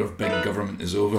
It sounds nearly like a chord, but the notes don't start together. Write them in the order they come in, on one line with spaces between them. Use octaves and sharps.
E4 A4 D#4 B4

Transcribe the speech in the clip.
of big government is over.